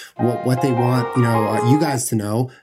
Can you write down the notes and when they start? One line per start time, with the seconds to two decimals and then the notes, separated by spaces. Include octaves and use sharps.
0.19 F4 D#5 G5
0.57 C5 F5 G#5
0.77 G5 A#5
0.96 A#4 A#5 D6
1.15 A#5 D6
1.26 A#5
1.34 G#4 G#5 C6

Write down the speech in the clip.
what, what they want, you know, uh, you guys to know.